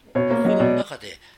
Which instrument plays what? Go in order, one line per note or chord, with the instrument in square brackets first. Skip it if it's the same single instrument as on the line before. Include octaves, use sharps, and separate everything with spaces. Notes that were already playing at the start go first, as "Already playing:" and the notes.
[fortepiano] B2 [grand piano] C#5
[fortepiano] A#3 [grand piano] C#5
[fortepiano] F#3 [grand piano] D#5
[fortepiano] B2 [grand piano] D5